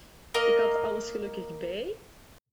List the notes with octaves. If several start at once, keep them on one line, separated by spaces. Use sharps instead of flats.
A#3 A#4 D#5